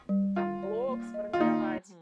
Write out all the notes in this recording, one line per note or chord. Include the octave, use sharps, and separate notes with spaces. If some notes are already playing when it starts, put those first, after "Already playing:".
G3
G3 F4
D5
A#3
D#5
F4
A#3 D#4